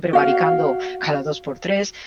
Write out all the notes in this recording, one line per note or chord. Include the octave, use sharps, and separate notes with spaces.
F#4 F5